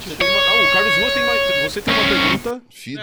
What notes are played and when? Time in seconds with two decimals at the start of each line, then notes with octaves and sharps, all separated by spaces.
0.21 C#5
1.88 C2 C#4